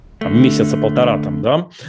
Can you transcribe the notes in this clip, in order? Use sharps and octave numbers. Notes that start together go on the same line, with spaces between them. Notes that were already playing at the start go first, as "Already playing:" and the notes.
D3 A3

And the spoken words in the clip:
там, месяца полтора, там, да,